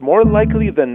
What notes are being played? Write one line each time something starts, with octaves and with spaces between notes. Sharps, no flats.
D2 E3 A3 C4